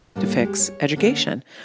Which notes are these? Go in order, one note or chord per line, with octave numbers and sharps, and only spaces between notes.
A2 G3 A3 A#3 D4 A4
G#3 G4
C#5
D3 A#3 C#4 D4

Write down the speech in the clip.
to fix education.